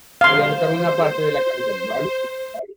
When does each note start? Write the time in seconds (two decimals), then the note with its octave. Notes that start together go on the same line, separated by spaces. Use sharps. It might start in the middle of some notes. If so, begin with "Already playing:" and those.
0.21 C5 F5 C6